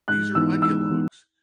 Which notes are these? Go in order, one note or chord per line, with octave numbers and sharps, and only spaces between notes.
G#2 F#6
E3 B3 D#4 E6
G#2 E6
E3 B3 D#4